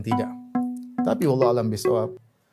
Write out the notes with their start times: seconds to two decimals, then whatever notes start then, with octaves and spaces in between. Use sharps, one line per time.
0.11 B3 F#5 B5
0.55 B3
0.98 B3
1.42 F#4
1.85 F#4